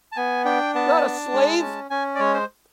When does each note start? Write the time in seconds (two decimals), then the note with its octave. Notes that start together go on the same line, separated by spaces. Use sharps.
0.12 A5
0.16 B3 G#5
0.45 D4 G5
0.75 B3 A5
1.03 D4
1.33 G#3
1.62 C#4
1.90 C#4 G#5
2.15 D5
2.19 G#3 C#5
2.34 C5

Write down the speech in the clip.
not a slave.